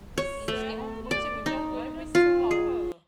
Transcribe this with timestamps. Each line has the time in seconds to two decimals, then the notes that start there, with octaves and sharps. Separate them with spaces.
0.18 C#5
0.48 A3
1.11 D5
1.46 D#4
2.15 F4
2.51 G#4